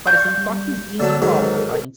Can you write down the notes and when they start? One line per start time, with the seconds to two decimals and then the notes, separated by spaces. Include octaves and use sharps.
0.07 D5 F5 C#6 G6
0.38 G3
1.00 D3 F#3 A#3 A4 D5 E6
1.22 G#2 D#3 F#3 A4 A#4